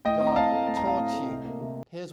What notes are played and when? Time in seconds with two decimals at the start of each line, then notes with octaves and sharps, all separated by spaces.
0.05 A2 D#5 G5
0.21 C4
0.27 A#5
0.36 A2 F5 A5
0.52 A3
0.67 A2 A5
0.77 A#5
0.83 C4 F5 A5
0.98 A2
1.13 A3
1.29 C3
1.44 A#3
1.61 C3